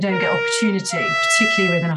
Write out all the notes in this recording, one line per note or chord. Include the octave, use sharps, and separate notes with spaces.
A#4
E5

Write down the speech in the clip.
don't get opportunity particularly within a